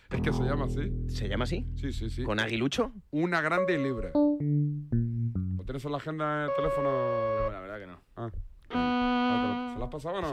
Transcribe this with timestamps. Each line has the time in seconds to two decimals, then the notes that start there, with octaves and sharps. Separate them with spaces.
0.11 E1 F4
3.57 C#5
4.15 D4
4.40 D3
4.92 A#2
5.35 F#2
6.48 C#5
8.72 B3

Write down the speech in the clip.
Es que se llama así. ¿Se llama así? Sí, sí, sí. ¿Con aguilucho? Una Grande y Libre. ¿Lo tienes en la agenda de teléfono? No, la verdad que no. Ah, bueno. Ahora te lo- ¿Se lo has pasado o no?